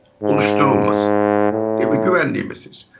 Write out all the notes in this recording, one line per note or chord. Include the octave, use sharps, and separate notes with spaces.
G#2
A2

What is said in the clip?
oluşturulmasın. Değil mi? Güvenliği meselesi.